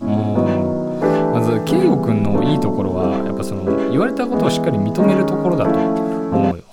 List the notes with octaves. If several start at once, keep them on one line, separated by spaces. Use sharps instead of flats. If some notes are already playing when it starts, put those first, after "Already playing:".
Already playing: B2 G#3 C#4 E4 G#4
D#3 F#3 B3 E4
E3 A3 D4 G4 B4
C#3 E3 G3 B3
B2 F#3 A3 D4 F4
G3 C4 E4 A4
G#3 C#4 E4 G4 B4
E3 G#3 B3
D#3 G#3 C#4
F3 A3 C#4 E4 A4
C3 F3 G#3 C4